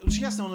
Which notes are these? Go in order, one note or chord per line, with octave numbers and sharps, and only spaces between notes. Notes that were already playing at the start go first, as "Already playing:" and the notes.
G#3